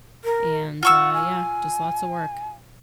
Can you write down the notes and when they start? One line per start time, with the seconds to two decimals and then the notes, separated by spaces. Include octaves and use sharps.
0.24 A#4
0.83 F4 F#5 C#6 E6
1.14 G#5